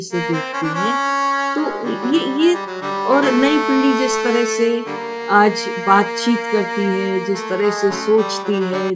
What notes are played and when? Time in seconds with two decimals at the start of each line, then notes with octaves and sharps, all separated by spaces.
0.12 A#3
0.33 C4
0.53 C#4
0.63 D4
0.74 C#4
1.56 G#3
1.83 D3 G3
2.01 F#3
2.12 D3 G3
2.38 G#3
2.53 G3
2.66 F#3
2.81 D3 G3
3.10 A#3
3.21 C#3 F#3 A3
4.86 D3 G3 A#3
7.34 A3
7.62 G#3
7.90 C#3 F#3 A3
8.17 G3
8.44 F#3
8.52 G3
8.60 F#3
8.72 D3 G3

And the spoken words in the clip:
से देखती हैं। तो ये ये और नई पीढ़ी जिस तरह से आज बातचीत करती है, जिस तरह से सोचती है,